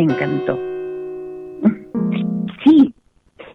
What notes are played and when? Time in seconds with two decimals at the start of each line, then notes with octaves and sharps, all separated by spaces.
0.09 D#3 F#4 C5
1.95 F3 G#3 A#3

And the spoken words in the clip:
encantó. Sí,